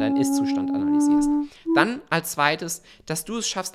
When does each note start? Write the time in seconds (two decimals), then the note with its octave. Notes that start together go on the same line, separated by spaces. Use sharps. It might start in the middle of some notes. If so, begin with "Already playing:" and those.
Already playing: C#4
0.80 D4
1.66 E4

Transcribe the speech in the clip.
deinen Ist-Zustand analysierst. Dann als zweites, dass du es schaffst